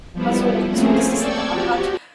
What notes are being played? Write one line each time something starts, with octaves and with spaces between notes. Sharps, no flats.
F3 G3 B3 E4
A3 A#3 C4 C#4 G#4
D5 G5 A5 C#6 E6 G#6
F3 F#4 G4